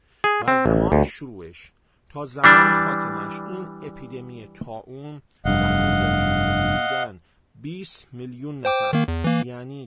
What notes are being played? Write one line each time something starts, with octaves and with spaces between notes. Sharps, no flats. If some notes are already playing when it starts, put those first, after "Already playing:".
G#4
C4
A1
D2
E3 G3 D4
F1 G2 D#5 F5 F#5
C5 G5 D6
D#3 A#3
E2
E3 A#3